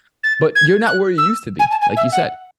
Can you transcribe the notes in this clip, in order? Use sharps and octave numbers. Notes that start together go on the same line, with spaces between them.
A6
G#6
F#6
E6
G#5
A5
G#5
E5
F#5